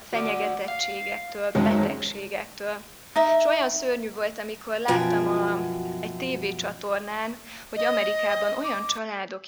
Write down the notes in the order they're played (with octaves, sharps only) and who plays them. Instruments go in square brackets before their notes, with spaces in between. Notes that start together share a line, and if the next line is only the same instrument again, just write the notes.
[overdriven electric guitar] F#4 D5
F5
[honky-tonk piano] F#1 D#2 F#3 [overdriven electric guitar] G#2 C4 [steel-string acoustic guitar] G#3
[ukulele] D#4 E5
[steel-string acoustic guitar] F#2 B2 F3 G5 G#5
[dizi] D#5
D6